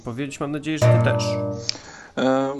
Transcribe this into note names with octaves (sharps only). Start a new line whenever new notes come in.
G2 A#2 D#5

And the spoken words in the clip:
powiedzieć. Mam nadzieję, że ty też. E,